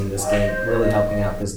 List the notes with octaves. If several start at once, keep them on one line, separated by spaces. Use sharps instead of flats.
D#5
C5
C#5
D#5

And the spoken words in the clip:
in this game, really helping out this